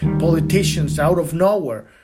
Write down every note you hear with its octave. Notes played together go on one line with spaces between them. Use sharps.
D2 D#3 G3